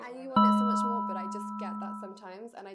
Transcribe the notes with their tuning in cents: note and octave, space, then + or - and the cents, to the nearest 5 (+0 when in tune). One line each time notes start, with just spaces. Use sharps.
G#3 +10 B5 +0 E6 +0